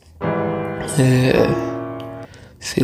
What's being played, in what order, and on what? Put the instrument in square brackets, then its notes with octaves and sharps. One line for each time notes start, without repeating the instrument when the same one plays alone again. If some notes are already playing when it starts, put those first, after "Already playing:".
[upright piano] G#1 G#2 E3 G3
A#2 A#3 C#4 E4